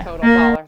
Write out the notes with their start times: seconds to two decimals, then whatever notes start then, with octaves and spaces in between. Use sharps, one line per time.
0.22 A#3